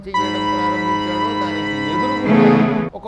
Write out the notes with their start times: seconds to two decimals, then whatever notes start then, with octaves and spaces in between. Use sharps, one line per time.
0.14 G#2 B5
2.26 C#3 E3 A3 B3 G#4